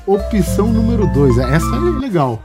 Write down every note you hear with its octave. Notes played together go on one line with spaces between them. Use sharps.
D5
B1 E5
A2 F#3 C5
B1 C5
A2 F#3 A5
B1 C6
E6
B2 A3 E4 D6
C6